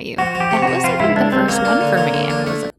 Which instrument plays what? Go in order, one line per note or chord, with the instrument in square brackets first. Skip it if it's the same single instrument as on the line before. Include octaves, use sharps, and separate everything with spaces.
[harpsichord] F3 [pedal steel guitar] F#4
[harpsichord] F3
[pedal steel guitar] G4
[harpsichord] C3
[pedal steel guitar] F#4
[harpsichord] C3
[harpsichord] F3 [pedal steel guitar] F4
[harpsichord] C#2 [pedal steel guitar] E4
[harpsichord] C#2 [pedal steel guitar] D4
[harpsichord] C#2 [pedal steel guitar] C4
[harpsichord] F#3 [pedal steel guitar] A#3
[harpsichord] D4
D3
F#3
D3
D4
A3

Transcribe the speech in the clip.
youth. That was, I think, the first one for me. And I was like,